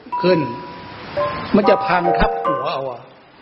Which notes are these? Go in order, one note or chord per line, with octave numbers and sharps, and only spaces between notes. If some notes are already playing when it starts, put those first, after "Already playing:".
B5
D5 C6
C#5 G5 B5 D6 D#6
A#4 C#5 D5 F5 G5
C#5 C6 D6